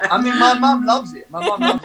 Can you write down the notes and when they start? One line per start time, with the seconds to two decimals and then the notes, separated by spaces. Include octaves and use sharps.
0.16 B3
1.59 B3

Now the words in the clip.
I mean, my mum loves it. My mum loves